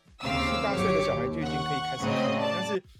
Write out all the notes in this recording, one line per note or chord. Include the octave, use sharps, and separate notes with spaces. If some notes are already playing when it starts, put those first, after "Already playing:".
D#2 C#3 C4 F5 D6 E6
G1 F#3 G4 C#5 D6 C#7
D#2
F#5 C#6
A2 C#3 F#3 C4 D#5
D5 A5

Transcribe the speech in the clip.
七八岁的小孩就已经可以开始看了。但是